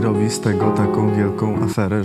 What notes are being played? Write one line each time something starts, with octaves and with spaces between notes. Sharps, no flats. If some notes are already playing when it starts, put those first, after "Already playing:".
Already playing: C3 E3 G#3 F#4
G#4
G#4
G#2 F3 G#3 G4
F#4
G#4
A2 F#3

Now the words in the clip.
robi z tego taką wielką aferę,